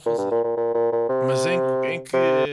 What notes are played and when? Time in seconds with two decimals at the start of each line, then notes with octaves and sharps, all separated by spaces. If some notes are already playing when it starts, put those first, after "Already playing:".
0.06 A#2
0.18 G2
0.31 A#2
0.44 A#2
0.57 A#2
0.74 A#2
0.92 A#2
1.09 C3
2.14 C3